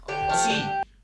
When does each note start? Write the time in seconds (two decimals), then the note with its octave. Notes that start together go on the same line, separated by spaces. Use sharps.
0.08 D3 G4
0.29 F3 A3
0.50 D3 G4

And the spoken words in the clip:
O, o sí,